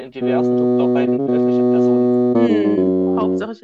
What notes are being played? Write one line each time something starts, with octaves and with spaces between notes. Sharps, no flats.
B2
B2
C#3
B2
A#2
G#2
G#2
F#2
F#2